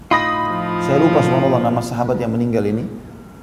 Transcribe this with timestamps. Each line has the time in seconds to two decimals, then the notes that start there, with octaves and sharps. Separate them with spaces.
0.11 A2 D#4 F4 B5 D#6 A#6
0.50 F3